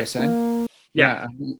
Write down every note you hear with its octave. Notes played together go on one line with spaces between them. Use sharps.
A#3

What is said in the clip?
you're saying? Yeah.